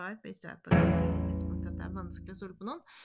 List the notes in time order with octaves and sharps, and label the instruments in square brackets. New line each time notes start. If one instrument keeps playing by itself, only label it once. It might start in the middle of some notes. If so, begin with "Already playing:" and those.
[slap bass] A1 E2 E3 F#3